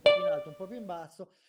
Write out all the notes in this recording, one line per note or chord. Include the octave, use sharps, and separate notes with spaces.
D5